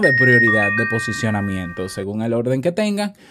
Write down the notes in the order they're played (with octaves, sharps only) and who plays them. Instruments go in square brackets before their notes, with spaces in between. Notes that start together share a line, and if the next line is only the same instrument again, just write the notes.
[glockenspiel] A#6
A#6
A#6
D6
D#7
G6